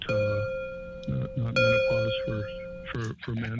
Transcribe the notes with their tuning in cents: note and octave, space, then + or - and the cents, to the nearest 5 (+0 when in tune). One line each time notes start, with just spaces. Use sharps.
C5 +10
C5 +15